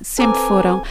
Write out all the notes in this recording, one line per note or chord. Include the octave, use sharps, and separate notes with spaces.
C4 A4 B4 G#5 A#5 D6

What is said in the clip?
Sempre foram.